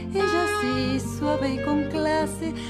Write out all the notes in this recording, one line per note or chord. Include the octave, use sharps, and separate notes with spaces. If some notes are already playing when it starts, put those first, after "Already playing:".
G#4
C5
C#5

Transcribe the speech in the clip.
Ella sí, suave y con clase,